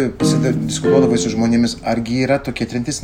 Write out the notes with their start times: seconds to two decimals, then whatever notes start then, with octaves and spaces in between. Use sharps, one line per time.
0.20 D#3 G3 C4 D#4 A#4
0.84 F3 C4 F4 A4